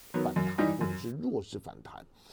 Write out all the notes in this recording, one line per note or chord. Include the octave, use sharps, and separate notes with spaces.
D#3 F#3 B3
F#2
E3 G3 D#4
F#2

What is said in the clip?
反弹或者是弱势反弹。